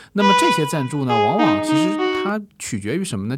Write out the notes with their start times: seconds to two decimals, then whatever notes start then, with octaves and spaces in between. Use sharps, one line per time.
0.21 B4
1.10 G#4
1.39 D#4
1.69 D#4
1.99 F#4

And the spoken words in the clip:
那么这些赞助呢，往往其实它取决于什么呢？